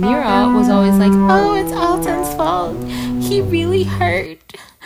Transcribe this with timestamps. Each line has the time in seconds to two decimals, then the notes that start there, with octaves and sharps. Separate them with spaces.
0.03 B3
0.28 B3
0.71 G3
1.38 E3
2.06 D3
2.67 A2
2.73 B2
3.40 G2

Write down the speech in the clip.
Mira was always like, oh, it's Alton's fault. He really hurt